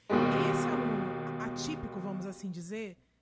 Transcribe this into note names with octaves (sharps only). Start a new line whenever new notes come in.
D#2 B2 D#3 G3 G#3